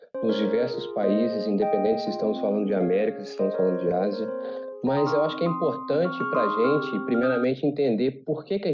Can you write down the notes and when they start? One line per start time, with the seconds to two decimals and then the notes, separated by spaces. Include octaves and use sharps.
0.14 C#4 C5
0.29 C#4 A#4 C#5
0.44 G#4 A#4
0.59 G#4
0.74 F4
0.88 G#4
1.03 A#3 C5 D#5
1.18 A#3
1.33 G#4
1.48 G#4
1.62 G#4 D#5 G5
1.77 A#3
1.92 G#4
2.06 F4
2.21 C4
2.36 C4
2.51 G#4
2.66 A#3
2.80 G#4 C#5 F5
2.95 C#4
3.10 G#4
3.25 G#4
3.39 C#4 C5 D#5
3.54 C#4 A#4 C#5
3.69 F4 C5
3.83 A#3
3.99 A#3 C5
4.13 A#3 A#4 C#5
4.28 C4 C5
4.43 G#4
4.57 G#4
4.72 G#4
4.87 G#4 G5 A#5
4.97 C6 D#6
5.02 D#4 C#6 F6
5.17 D#4
5.31 C4
5.46 C4 C6 D#6
5.61 C4
5.76 C4
5.90 C4
6.05 C4 C#6 F6
6.20 G#4 C#6 F6
6.35 D#4 C6 D#6
6.50 G#4
6.64 C4 C#6 F6
6.79 G4
6.94 C4
7.09 C4
7.14 F6
7.23 C#4 D#6 G6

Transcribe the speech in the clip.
nos diversos países, independente se estamos falando de América, se estamos falando de Ásia. Mas eu acho que é importante para a gente, primeiramente, entender por que, que a